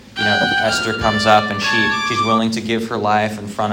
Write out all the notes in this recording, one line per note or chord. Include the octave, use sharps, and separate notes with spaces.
F#5 G5
F6
D5
C#5 A5
D6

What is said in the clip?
you know, Esther comes up and she, she's willing to give her life in front